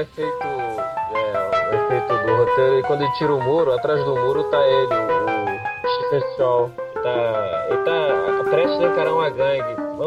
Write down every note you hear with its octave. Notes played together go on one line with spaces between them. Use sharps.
B4
G5
G5
E5
A5
C6
E5
E5
G#4
G5
D5
B4
B4
B4
F#5
B5
A#4
A#5
A#4
F5
B4
B4
G#4
B4
B4
E5
B4
G5
G#5
G#5
B4
B4
C5
F4
F4
C5
A4
F4
E5
E5
G4
G4
G4
G4
G4
D4
G4
C5
A#4
A#4
D#5
D4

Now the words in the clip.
efeito. É, um efeito do roteiro, e quando ele tira o muro, atrás do muro tá ele, o, o Stephen Shaw. Ele tá, ele tá prestes a encarar uma gangue. Mas